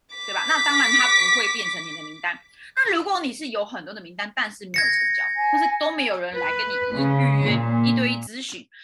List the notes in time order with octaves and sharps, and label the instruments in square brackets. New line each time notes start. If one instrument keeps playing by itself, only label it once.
[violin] D6 B6
[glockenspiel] G#6 A#6 C#7
[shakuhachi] G#5
[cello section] B4
C#3
A#2